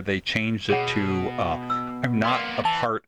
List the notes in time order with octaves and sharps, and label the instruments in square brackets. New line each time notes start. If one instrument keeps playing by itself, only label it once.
[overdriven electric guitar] B2 [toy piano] G#4 C#5 F#5
[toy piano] E6
[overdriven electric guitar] A#3 B3 [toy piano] D5 C6
[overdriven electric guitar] E3 [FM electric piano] A5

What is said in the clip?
they changed it to uh, "I'm not a part